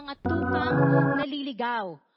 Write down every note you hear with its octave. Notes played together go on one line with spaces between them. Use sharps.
F#2 B3
B3
C#3 E3 C#4